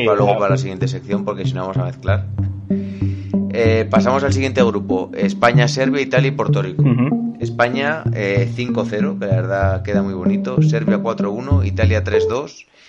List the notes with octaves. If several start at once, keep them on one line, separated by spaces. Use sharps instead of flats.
C3
C3
C3
G3
C3
C3
G2
G2
G3
G2
G3
G2
G3
G2
G3
C4
G3
D3
C4
D3
D3
D3
A#3
A#2
A#3
A#2
A#2
A#3
G3
A#2
F#2
G3
G3
D#3
G3
G3
F#2
F#2
A4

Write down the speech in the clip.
para luego para la siguiente sección porque si no vamos a mezclar. Eh, pasamos al siguiente grupo. España, Serbia, Italia y Puerto Rico. España eh, 5-0, que la verdad queda muy bonito. Serbia 4-1, Italia 3-2